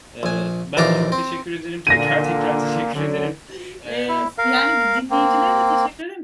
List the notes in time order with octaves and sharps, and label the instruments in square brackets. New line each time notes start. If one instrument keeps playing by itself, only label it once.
[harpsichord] A#1 G#5
A#1 D#2 E3 D5 F5 A#5
C4
[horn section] A#2 D3 [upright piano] A#6 D#7
[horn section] D3 F#3 C#4
[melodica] E4
A#4 F5
A#3 C4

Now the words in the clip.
Ee, ben de çok teşekkür ederim. Tekrar tekrar teşekkür ederim. Ee, yani dinleyicilere de teşekkür ederim.